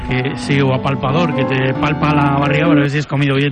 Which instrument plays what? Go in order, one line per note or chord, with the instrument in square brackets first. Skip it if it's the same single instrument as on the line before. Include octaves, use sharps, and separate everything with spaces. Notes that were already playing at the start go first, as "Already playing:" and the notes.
Already playing: [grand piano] B2
[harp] B3 [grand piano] C#4
[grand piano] G2
A3
[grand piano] D3 [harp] B3
[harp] C4
[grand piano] F#3 [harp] C#4
[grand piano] E2 [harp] D4
[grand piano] C#3 [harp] D4
[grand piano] C4 [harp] C#4
[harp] D4